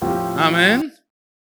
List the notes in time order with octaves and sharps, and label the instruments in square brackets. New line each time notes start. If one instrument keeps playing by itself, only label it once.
[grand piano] A2 F3 C4 G4